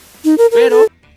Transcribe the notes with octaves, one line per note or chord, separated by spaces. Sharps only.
D#4
A#4
A#4
A4